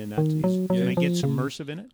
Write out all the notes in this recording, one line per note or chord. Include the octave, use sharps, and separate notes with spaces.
D#3
F#3
F#3
F3
C#3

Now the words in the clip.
And that is Yeah. can I get submersive in it?